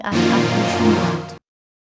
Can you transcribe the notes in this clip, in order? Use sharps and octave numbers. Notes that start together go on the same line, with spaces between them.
F#2 A#2 D#3 F3 A#3 F4